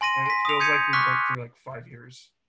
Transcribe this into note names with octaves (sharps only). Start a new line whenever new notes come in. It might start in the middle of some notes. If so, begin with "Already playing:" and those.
G#5 C6 A#6 D#7
G#5 B6
D#6 F7
D#6 G6 G#6 C#7 D#7
C#6 D6 F6 F#6 B6